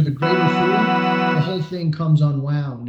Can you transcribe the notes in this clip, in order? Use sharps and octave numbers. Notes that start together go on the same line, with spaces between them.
E3 F#3 B3 B4 F#5 E6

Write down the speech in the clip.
the greater fool, the whole thing comes unwound.